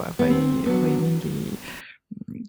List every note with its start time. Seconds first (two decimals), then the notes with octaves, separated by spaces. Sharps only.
0.19 B3
0.30 D2 C4
0.65 D3 F#3 B3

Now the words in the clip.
või, või mingi